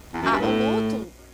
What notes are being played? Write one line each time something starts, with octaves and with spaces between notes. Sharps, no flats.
E2
F#2
G2
A2